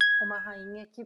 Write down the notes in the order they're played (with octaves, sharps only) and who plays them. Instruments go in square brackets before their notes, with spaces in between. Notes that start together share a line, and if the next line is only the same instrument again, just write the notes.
[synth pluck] G#6